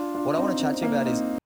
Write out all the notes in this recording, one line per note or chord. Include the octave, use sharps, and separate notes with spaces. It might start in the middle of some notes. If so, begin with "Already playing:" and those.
Already playing: D4 F4
D4 F4
C4 D#4
C4
C4
A#3
C4 D#4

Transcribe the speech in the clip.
What I want to chat to you about is